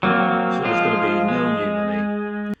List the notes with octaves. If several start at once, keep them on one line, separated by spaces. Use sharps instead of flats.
F#3 A#3 C4
F3 G#3 F4
G#3